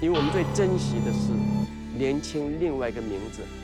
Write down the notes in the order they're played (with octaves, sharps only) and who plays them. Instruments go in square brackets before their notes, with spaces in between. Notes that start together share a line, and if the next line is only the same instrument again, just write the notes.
[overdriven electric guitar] C#2 G#2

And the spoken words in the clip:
因为我们最珍惜的是年轻，另外一个名字